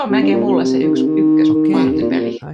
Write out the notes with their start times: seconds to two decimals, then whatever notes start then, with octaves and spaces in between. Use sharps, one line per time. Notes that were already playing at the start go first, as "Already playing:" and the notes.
0.10 C3
0.22 G2
0.33 A#2
0.46 C3
0.64 C3
0.82 D#3
0.94 C3
1.07 D#3
1.55 D#3
1.73 C3
1.92 D#3
2.01 A#2
2.11 C3
2.19 A#2